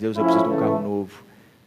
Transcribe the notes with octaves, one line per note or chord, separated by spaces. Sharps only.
A2 F3 C#4 E4
C#3 E3 A3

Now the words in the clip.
Deus, eu preciso de um carro novo.